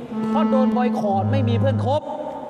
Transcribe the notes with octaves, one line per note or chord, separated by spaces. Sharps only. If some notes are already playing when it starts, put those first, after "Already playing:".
A3
G#2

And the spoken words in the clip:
เพราะโดนบอยคอรดไม่มีเพื่อนคบ